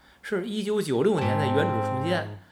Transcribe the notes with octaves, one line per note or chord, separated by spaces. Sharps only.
G#2 C4 A5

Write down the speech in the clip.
是一九九六年在原址重建。